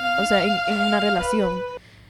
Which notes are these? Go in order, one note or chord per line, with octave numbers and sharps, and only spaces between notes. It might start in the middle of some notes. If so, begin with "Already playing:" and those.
Already playing: F5
F5
B4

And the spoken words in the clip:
o sea, en, en una relación.